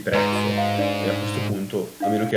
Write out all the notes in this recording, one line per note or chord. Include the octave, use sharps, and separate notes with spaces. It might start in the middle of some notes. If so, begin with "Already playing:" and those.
G#2 B4 G#5 A#5
F#4 D#5
F5 G5
D4 D5
D4 F5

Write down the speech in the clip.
prezzo. E a questo punto, a meno che